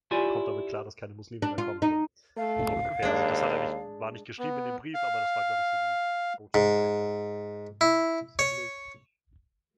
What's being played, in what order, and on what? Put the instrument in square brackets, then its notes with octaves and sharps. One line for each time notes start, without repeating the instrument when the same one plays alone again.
[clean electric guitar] E4 F4 G4 C#5 D5 G#5
[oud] D4
F4
D#4
[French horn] A3 [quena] F5
[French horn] D#2 [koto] G#3 D4
[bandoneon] B3
F5
[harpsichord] G#2
E4
C#5